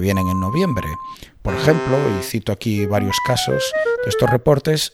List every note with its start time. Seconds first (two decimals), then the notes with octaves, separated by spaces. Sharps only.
0.11 C6
1.48 C3
2.74 G#4
2.96 B3
3.10 B5
3.36 F#5
3.50 C5
3.72 D#5
3.85 A#4
3.97 B4
4.12 A4
4.25 G#5